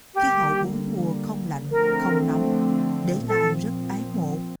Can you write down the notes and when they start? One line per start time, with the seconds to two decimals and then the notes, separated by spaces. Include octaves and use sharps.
0.14 D3 G3 A#3 G4
1.70 D3 F3 A3 C4 A#4
3.27 A#2 F3 C4 A4